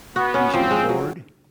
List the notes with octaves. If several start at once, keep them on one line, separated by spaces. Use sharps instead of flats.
B3 F#4
C#4
F3 C4
G#3
F#3